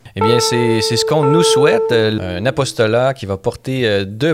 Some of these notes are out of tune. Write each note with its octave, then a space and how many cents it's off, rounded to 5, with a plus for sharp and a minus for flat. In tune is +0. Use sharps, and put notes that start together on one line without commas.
A4 +15
A4 +20
E4 -45